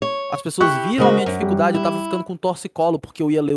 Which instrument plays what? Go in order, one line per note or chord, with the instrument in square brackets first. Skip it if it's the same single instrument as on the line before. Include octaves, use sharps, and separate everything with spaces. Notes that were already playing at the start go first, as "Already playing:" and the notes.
[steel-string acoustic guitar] C#5
[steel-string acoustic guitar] E4 G4 [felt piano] C#6 F#6
[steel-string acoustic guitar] C#3 G#3 F#4 [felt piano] A#4 C5
[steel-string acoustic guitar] F#2
[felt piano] G3
[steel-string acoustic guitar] E4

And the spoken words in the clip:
as pessoas viram a minha dificuldade, eu tava ficando com torcicolo porque eu ia ler